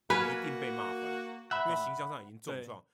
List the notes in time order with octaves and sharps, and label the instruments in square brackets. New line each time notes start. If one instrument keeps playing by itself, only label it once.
[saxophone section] A#3 F#4 [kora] B4 [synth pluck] G#5 F6 F#6
[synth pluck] E5 [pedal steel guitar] F#5 B5